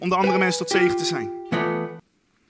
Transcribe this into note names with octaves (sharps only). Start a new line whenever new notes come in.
B4 G#5
F4 G4
E3 A3 B3 F4 D5